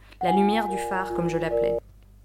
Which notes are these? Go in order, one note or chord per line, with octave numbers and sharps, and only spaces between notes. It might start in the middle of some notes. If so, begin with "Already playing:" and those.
F#5
F4 G#5
A#4 D5
F4
A#4 D5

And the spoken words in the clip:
la lumière du phare, comme je l'appelais.